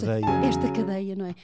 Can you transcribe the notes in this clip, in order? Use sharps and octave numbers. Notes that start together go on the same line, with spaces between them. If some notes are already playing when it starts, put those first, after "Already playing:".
A5
C#3 F#3 G#5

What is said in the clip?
Cadeia, é? esta é? cadeia, não é?